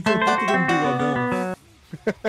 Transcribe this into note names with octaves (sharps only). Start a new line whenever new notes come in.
A3 C5 E5
C5
D5 F#5
F#4
E5 G5
C4
F#4 D5 F#5
B3
B3
B3
F#3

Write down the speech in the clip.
tem um puta de um bigodão.